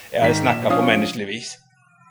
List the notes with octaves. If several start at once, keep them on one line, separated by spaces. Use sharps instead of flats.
G#2 D#3 B6
A#1 E7
F3 C#4 D4 F5 D#6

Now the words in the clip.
Jeg snakka på menneskelig vis.